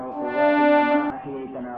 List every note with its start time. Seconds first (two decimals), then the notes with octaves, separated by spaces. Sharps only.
0.13 D4